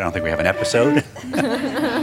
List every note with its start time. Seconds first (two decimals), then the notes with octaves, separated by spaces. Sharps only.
0.10 D5
0.52 F#4
0.57 E4
0.72 C#4
0.81 D4